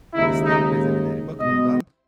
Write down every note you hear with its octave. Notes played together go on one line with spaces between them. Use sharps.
D#2 C#3 G#3 D#4 E4
D#4
B2 G#3 B3 D#5